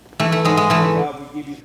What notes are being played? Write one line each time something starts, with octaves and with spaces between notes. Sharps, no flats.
E3 A3
A3
G#2 G#3
G#3
E3 A3